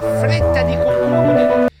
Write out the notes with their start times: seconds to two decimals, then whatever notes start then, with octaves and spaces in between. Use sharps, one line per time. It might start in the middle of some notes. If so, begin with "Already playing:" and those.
Already playing: A2 D5
0.40 E2 D5
0.80 D5
0.88 B2 B4
1.06 D5
1.12 E5
1.25 D4 B4
1.35 B3 D5
1.50 B4